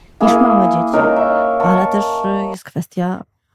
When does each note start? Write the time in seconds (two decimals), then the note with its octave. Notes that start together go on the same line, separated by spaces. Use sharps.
0.20 A#3 E4 G#4
0.93 D#4 A#4 C#5
1.16 E5
1.60 A#4 A5 C#6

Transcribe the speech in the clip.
niż małe dzieci. Ale też y, jest kwestia